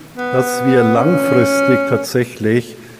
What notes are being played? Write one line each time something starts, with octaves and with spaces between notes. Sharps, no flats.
B3
C#4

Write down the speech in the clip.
dass wir langfristig tatsächlich